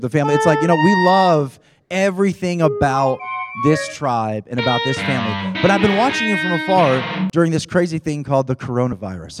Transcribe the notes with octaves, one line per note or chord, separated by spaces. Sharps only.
A4
A#5
G#4
G#5 C6
F#5 C6 D7
C#6
C#5 D#5
A#4
G2
D#4 E4
G#3 F#4
D#4
D#3 F3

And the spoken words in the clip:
The family. It's like you know we love everything about this tribe and about this family. But I've been watching you from afar during this crazy thing called the coronavirus.